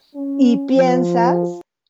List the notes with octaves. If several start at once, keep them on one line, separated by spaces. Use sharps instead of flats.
C#4
F3